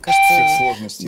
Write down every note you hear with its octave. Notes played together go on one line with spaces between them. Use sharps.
G5